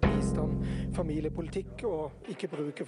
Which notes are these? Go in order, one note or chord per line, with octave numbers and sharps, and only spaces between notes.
F1 C2 F2 G#3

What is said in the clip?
bistand, familiepolitikk, og ikke bruke